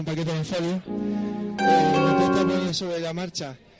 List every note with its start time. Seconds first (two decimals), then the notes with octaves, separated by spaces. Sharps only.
0.86 A#1 G#3
1.59 F#2 G3 G5
1.94 C#4 C5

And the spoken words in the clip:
un paquete de folio. Eh, me intenté poner sobre la marcha.